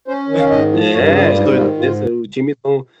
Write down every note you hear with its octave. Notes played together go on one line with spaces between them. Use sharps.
C#4 C5
D#3
F5
G#2 D#5
F3
G2 C#5
A#4
G3 G#4
F4
G#2 F4
D#3 F4
G#2 F4